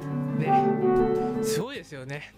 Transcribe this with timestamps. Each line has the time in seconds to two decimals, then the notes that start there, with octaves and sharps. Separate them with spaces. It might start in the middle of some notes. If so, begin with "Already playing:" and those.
Already playing: D3 F#3 B3 C#4
0.10 B2
0.28 A3 D4
0.46 B2 G4
0.63 A3 D4
0.80 B2 F#4
0.98 A3 D4 A4
1.16 B2
1.34 A3 D4 A4